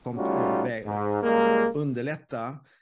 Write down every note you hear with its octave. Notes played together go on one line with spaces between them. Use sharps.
G3 A3 C#4 D#4 F4 F#4
G#2
C#2 G3 G#3 A#3